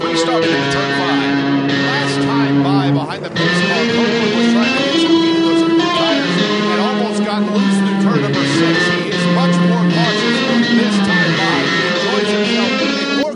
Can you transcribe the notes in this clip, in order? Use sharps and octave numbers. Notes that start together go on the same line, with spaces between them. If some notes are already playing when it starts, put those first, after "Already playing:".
Already playing: E3
E3
C#3
C#3
E3
F3
G3
A#3
A#3
G#3
A#3
G#3
A#3
C4
C#4
E4
E4
F4
E4
C#4
F3
G#3
G3
C#3
C#3
E3
F3
F3
E3
G#3
A#3
C4
A#3
A#3
G#3
G3
F3
E3
C#3
E3
C#3
E3
F3
G3
G#3
G#3
A#3
C4
E4
C#4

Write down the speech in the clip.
restarted into turn five. Last time by behind the pace car, Kirkwood was trying to get some heat in those Cooper tires and almost got loose through turn number six. He is much more cautious this time by. He enjoys himself a four